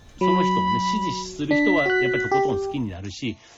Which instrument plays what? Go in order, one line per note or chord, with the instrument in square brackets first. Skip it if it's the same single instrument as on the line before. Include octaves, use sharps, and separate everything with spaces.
[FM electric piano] F#3 [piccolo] B5
[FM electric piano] D4 [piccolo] B6
[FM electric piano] F#4 F#6
G4